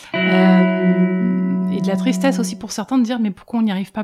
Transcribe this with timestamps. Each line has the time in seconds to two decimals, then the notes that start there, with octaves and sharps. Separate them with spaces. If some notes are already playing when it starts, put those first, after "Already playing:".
0.14 F#3 E4